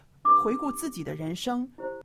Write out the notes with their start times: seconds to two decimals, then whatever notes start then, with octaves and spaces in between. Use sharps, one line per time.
0.25 D4 G4 B4 D6
1.78 E4 G4 C5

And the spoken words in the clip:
回顾自己的人生，